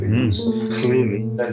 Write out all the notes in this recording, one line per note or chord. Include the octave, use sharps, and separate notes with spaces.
F#2
G2
G#2
A2 A#3
A#2 A3
A#2
A#2
A2
A#2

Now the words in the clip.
because clearly they're,